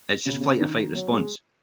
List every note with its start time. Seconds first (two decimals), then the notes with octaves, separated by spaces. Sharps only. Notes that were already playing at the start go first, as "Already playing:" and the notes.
0.26 C#3
0.33 B2
0.40 C#3
0.60 D#3
0.95 F#3
1.12 G#3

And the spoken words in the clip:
It's just flight or fight response.